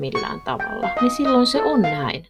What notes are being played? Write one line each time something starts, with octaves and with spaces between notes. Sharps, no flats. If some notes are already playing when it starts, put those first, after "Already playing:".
C#6
G5
F5
D#5
D#5
A4
F5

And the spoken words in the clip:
millään tavalla, niin silloin se on näin.